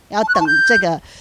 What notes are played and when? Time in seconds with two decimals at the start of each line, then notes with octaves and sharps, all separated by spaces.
0.22 A5
0.28 F#6
0.34 C#6
0.40 A5
0.46 G6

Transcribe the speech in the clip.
要等这个